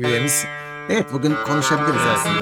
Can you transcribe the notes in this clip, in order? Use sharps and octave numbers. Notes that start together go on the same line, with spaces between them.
D3
A2
A2
C3
D3
C3 E3
E3 G#3